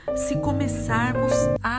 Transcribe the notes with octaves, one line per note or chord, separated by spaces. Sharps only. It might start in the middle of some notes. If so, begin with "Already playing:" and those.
C4 D5
D#3
A#3
A#2
C4 C5
D5
D3